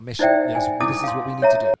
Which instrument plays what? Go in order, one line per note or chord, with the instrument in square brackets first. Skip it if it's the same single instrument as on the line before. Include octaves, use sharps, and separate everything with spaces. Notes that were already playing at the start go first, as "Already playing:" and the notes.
[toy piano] D#4 E4 C5 D5 E5 G5
G#5
E4 A5 D6 D#6
F5 C6
C#5 E5 A#5